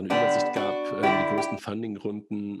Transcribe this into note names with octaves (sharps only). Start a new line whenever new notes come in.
D3 G3 B3 D4
D4 F#4
D3 G3 E4 G4
G4